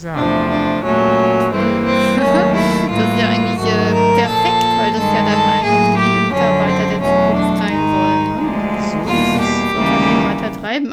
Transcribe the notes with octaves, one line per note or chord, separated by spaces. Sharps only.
E2 C3 F3 A3 D4
D4
A#2 F#3 A3 C#4
G2 E3 G3 A#3 C4
C4
D#2 D#3 F#3 A3 C#4
E4
A2 E3 G3 A#3 F4
G#2 D#3 F#3 A3 F#4
A#4
A#2 F3 A#3 A4
G2 D#3 G#3 A4
A4
A2 F#3 A#3 G#4
G4
F#2 D3 F3 C#4
C4
E2 B2 F#3 A3 C#4
D4
G#2 D#3 G#3 D#4
D2 D3 F3 G#3
E2 B2 G3 A#3 F4
G4
D#2 C#3 E3 G3 A#3